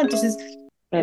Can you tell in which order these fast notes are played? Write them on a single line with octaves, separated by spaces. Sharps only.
G#4 C#4 E5